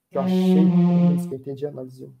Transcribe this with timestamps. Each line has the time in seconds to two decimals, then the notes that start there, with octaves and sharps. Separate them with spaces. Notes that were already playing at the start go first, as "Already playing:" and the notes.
0.11 F#3
0.62 F3